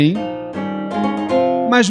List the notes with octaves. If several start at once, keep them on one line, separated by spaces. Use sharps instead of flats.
A#2 F3 A#3 D#4
F2 D#3 G3 A#3 C#4
D#2 D#3 G#3 F4
C#4
D#4
C3 F3 C4 F4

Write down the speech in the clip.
hein? Mas,